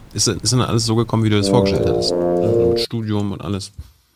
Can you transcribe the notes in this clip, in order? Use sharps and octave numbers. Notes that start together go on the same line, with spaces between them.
G2
A#1
F2
A#2